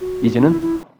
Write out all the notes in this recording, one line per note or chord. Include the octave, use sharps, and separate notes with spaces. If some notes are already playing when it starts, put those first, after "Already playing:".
Already playing: F#4
D4
E4
E4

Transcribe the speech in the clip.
이제는